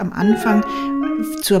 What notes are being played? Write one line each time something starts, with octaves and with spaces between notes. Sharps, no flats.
G#4
F#4
F4
C#4
D#4